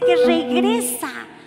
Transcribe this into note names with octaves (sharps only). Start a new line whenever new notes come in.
B4
B3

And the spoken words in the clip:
Que regresa